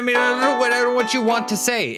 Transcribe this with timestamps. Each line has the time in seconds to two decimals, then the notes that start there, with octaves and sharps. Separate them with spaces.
0.14 D3 G#3 B3 A4 C#5
0.42 F#4 A4
0.71 F#4 A4
0.99 F#4 A4
1.27 D3 F#3 B3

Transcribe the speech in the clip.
mean, I don't know what I don't know what you want to say,